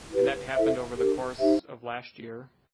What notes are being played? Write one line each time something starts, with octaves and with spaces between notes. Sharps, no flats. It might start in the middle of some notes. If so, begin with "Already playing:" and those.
E4 G4 B4
E4 A4 C5 E5
D4 G4 A#4
D#4 G4 C5 E5